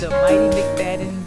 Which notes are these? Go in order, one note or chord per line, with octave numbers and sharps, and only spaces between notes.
C#4
D#3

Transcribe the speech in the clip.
The Mighty McFadden.